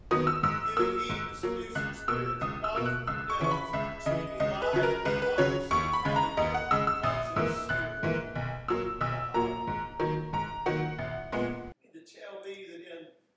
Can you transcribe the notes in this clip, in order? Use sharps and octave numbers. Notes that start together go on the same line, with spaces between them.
D#3 F#3 B3 D#6
E6
G#2 E6
F#3 A#3 E6
G#2
F#3 A#3
C#2 F#6
B2 A#3 E6
C#2 D#6
E6
B2 A#3 E6
F#6
C#2 E6
C#6
C#3 E3 C#6
B5
C#2 E5
C#3 E3 D#5
C#2 D#5
B4
C#3 F#3
A#4
C#2 B4
B4
C#3 F#3 C#5
D#2 C#6
B5
C#3 G#3
A#5
D#2 D#5
F#5
C#3 G#3 E6
E6
A#1 D#6
G#2 E3 A#3 E6
A#1 F#6
G#2 E3 A#3
B1
A#2 F#3 A#3 E6
B1 E6
A#2 F#3 A#3 A#5
G#2
D#3 F#3 A#3
G#2 A#5
D#3 F#3 A#3 F#5
A#1
A#2 G#3 B3